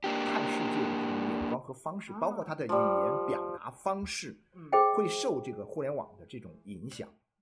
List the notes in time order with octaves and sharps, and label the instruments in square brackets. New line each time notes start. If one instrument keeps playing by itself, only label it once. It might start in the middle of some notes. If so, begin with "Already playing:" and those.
[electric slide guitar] A#3 D4 G4
[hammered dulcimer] F3 G3
[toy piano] G#4 C5 D#5 G5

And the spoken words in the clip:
看世界的这种眼光和方式，包括他的语言表达方式，嗯，会受这个互联网的这种影响。